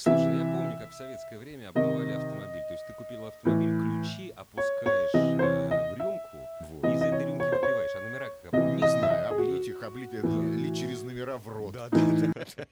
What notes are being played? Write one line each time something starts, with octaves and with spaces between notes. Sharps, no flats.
C3 E3 E5
C3 D#3 D#5
A2 E3
C#5
C#5
C3 E3 D#5
C5
C#5
D#5
E5
C3 E3 D#5
D#5
C#5
C#5
C5
C#5
C3 E3 D#5
D#5
E5
D#5
G#4
F#4
A2 E3
A2 E3 D#4